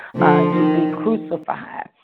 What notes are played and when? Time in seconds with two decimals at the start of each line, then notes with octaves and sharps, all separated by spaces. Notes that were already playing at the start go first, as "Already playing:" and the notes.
0.16 D3 F3
0.53 D#3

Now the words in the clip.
uh, to be crucified.